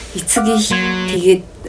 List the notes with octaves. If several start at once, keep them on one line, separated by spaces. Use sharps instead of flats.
F5 F#5 D6
F#3 A#3 C6 G#6